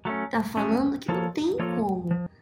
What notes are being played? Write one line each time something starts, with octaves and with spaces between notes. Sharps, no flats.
F#3 A3 C#4
F#3 A3 C#4
F3 A#3 F4 A4 C#5
F3 A#3 F4 A4 C#5
F3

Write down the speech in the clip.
está falando que não tem como